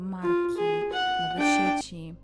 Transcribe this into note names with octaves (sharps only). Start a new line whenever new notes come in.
F4
G#4
F#5
D4 G5